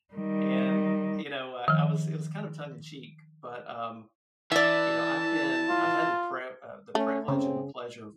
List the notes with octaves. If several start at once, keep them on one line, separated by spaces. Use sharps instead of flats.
D#3 G3
D#3 F3
E3 D5 E5 A5
F4
A3 C#4
C#3 C4